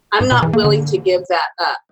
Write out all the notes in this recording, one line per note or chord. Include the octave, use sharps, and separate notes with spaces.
G#2
B2
E3
A#3
D3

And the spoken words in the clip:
I'm not willing to give that up.